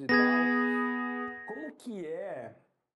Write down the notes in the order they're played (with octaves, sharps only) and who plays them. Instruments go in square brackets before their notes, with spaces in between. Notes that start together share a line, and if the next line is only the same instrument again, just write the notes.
[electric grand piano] B3 G#4 [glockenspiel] G#6 A#6